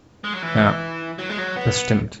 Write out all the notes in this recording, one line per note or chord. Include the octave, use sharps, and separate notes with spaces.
G#3
F#3
E3
F#3
G#3
F#3
B3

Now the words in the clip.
Ja, das stimmt.